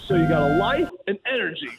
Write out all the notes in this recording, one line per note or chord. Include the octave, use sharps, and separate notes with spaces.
G1 D#3 F3 G3 B3 F5 G6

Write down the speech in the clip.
So you got a life and energy.